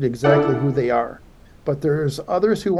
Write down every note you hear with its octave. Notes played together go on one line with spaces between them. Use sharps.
D4 E4 A4 D5 F#5